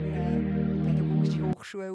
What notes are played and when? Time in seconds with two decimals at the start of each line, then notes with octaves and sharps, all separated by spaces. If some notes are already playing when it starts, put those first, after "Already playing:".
Already playing: D#2 D#3 G3 A#3
0.98 G3